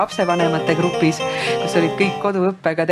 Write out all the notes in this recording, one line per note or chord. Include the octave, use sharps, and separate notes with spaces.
D#5
D5
C5
G3 A#3 A#4
C3
G#3 G#4
D#3 C5
A#3 A#4
D#3
D#3 C4 C5
C3
A#3 A#4
G3
G#3 G#4
C3
D3 G3 G4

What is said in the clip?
lapsevanemate grupis, kus olid kõik koduõppega